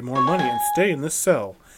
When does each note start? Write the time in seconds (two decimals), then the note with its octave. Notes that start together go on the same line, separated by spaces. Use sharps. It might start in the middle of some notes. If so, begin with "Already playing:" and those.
0.15 C#5
0.27 G#5
0.39 G#5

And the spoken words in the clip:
more money and stay in this cell.